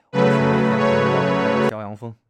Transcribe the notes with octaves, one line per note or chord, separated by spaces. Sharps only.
C#3 F#3 A3 B4
C#5